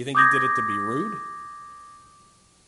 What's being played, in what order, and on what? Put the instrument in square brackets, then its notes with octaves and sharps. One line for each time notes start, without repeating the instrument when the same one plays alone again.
[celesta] D6 D#6 G6 G#6 A#6